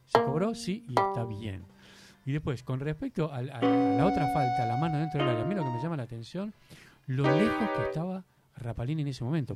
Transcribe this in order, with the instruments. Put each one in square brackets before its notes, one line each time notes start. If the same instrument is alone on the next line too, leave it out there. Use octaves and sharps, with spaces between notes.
[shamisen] A#3
G3
[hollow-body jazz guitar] C#4 G4 B4 [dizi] F#5
[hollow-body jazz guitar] D#4 F4 D#5
[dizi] A#5
[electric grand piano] D#4 G4 B4 C#5